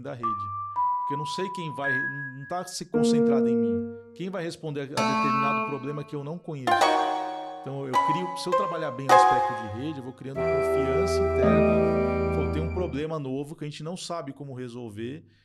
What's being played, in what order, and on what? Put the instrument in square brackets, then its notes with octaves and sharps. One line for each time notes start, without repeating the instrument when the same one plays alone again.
[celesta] D6
B5
G#6
[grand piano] A#3
[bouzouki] A3
[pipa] F4 G5
D#3 F#4 C#5 C#6
C#4 B5
C5
F#4 G#4 C5 G#5
[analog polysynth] E2 D7 [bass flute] G4 [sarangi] E5
[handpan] E3 A3 D#5 [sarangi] G3